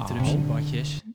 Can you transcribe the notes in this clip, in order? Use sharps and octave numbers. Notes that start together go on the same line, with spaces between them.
C3
D3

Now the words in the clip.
interruptiebadjes.